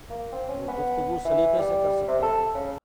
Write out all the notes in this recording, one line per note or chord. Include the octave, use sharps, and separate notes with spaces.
A#3
C4
C#4
B3
E3
G3
C3
A4
C#3